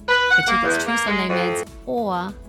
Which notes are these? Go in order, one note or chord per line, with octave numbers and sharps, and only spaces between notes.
B4
F#5
A#3
E2
A#3
G#3
F2